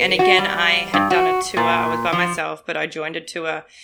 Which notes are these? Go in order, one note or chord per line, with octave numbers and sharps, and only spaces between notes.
F#4
G3
G2
F#4
A#2
F3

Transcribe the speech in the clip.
And again, I had done a tour. I was by myself, but I joined a tour